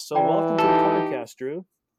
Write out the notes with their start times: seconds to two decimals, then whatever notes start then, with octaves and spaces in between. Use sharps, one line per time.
0.15 E3 D5 G5 A#5
0.58 D#4 G4 A4